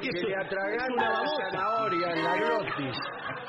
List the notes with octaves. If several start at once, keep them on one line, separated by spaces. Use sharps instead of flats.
D#4
F#4 G5 A5 G#6
B4
E6
D#4 G4 D#5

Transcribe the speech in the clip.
¿Qué que es, le es atraganta una la babosa? zanahoria en la glotis.